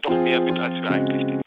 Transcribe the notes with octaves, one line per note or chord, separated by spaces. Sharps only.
F3 C4 F4 G#4
F3 C4 F4
C#3 G#3 C4 F#4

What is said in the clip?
doch mehr mit, als wir eigentlich denken.